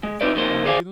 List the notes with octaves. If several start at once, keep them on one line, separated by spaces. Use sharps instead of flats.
G#3
C4 D#4 E4 B4 D5
F2 D#3 A#3 C5
G#4 C5 D5 F5 F#5 G#5